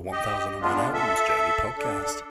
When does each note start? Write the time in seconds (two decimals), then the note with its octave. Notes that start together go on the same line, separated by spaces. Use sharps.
0.12 G4 D#5
0.61 G#3 B3 D4 F4
0.93 A4 E5
1.77 D4 A4